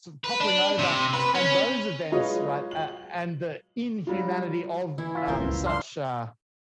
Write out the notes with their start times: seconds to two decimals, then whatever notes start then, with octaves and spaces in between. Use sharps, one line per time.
0.24 B4
0.41 D4
0.79 C3
1.13 B4
1.34 C#4
2.12 F#3 G#3 F4 B4 C#5 D#5
2.71 F#7
4.07 F#3 G3 F4
4.98 E3 E4
5.15 F4 E5
5.28 D#1 A1 C#4 A#4 C5
5.44 C#2 F#2
5.66 D4 F5 C6 F6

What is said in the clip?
toppling over. And those events, right, uh, and the inhumanity of um, such, uh,